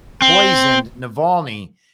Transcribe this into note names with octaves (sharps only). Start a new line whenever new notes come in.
C4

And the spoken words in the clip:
poisoned Navalny.